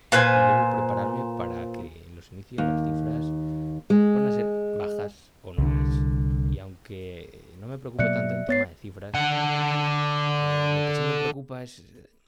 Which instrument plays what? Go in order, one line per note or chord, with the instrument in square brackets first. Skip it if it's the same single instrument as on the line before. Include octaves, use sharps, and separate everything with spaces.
[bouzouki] A#2 B4 C5 G#5
[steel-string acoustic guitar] D#2
G#3
[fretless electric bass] C2 D3
[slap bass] B2 F#3 A#3 [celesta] D5 F#6 C#7 [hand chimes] E5
[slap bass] B3 [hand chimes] C#5 A6 C7
[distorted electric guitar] D3 F#5